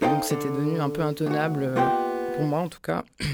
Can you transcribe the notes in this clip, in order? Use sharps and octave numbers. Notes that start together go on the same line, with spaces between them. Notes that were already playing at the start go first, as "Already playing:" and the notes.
D#4 A4 C5 D#5 F5 G5
D3
D2 F#4
A#3 B3 F4 G4 D#5 G5